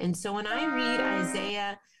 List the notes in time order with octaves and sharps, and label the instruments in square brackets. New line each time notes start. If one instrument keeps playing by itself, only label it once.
[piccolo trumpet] D#4 [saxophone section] F5
[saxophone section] G3 C4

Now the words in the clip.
And so when I read Isaiah